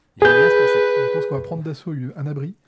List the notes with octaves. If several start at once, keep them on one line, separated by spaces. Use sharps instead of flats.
G#4 B4 G6